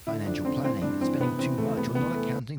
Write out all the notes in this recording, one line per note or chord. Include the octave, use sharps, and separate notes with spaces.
D3 E4
F2 D4
D3 C4
E3 C4
G2 D4
E3 C4
C3 B3
E3 C4
E2 A3
C3 B3
E3 B3
A3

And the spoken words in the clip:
financial planning, spending too much, or not accounting